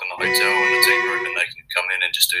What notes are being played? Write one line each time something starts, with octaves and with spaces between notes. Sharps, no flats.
F#4 B4